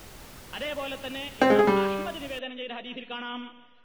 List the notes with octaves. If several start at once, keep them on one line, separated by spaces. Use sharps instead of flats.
C4
G#3
G#4
G3